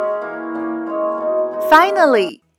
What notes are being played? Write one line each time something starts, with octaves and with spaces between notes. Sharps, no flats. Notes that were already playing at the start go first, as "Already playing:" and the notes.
Already playing: G#3 C#4 F#4 G#4 A#4
E3 A#3 E4
A#2 A#3 C#4
G#3 C#4 G#4 C#5
B2 G#3 D#4
G#3 B3 D#4 F#4
D#3 A#3 C#4 G#4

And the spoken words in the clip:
Finally,